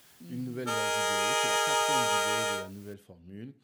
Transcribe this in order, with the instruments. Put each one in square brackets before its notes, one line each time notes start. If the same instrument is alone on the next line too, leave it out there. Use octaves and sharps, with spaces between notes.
[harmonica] G#4 A#4 D#5